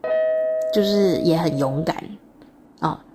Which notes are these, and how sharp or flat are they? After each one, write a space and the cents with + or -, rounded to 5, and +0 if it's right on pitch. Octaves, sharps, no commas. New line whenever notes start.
B4 +35 D#5 +35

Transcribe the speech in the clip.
就是也很勇敢哦。